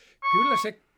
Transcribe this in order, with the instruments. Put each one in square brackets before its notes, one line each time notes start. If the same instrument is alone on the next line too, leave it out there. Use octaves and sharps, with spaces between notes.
[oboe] C#6